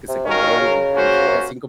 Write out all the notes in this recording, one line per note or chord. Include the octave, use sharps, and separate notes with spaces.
C3
D#3 C#4 F#4 A#4 F5
D#3
C#3
A#3 C#4 F#4 C5
F#2